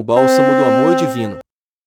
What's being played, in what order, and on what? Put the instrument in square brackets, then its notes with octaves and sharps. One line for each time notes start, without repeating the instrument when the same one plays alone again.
[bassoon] C4